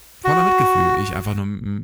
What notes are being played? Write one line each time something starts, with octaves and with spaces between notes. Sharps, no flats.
F#4